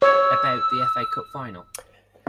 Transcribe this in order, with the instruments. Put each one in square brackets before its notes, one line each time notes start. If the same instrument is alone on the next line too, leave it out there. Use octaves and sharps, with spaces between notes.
[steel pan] C#5 [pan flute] E6